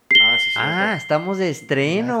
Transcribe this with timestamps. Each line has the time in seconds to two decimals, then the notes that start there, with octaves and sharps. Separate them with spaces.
0.11 C7 G7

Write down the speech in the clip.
Ah, sí, sí. Ah, estamos de Ya estreno.